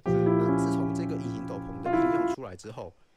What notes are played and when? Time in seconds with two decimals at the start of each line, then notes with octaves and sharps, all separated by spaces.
0.06 A#2 F3 G4
0.26 E4
0.48 C#4
1.86 F4
1.93 E4